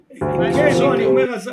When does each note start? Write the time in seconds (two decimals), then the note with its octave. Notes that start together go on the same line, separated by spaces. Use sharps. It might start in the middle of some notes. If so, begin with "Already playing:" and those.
0.21 D2
0.38 C3 F3
0.53 D2
0.70 C3 F3
0.86 C3
1.02 G3 C4